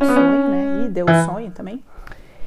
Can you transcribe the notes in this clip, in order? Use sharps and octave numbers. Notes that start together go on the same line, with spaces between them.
C#4
B3
C#4
E3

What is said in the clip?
do sonho, né? E deu o sonho também.